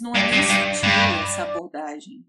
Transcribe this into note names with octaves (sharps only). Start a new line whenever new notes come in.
G2 D5
G2
G2
G2